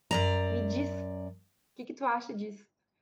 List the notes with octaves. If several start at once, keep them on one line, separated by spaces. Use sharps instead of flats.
F#2 D5 A#5